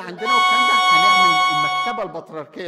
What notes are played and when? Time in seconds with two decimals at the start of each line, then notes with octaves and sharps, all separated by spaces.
0.23 F#5 C#6